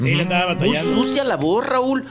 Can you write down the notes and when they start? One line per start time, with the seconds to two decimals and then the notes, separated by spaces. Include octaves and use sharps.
0.22 F#3
0.81 C4 G#4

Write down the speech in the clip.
Sí, le andaba Muy sucia la voz, Raúl.